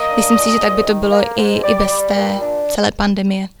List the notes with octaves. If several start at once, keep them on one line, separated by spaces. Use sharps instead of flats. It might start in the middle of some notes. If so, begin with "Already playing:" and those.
Already playing: A#3 D#5
D4
A#2
G#2
D#3
A#3
G#2
G3 D5
G3
A#2
D4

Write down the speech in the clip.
myslím si, že tak by to bylo i, i bez té celé pandemie.